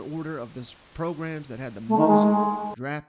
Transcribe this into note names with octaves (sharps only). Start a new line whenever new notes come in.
A3
D#3
G#3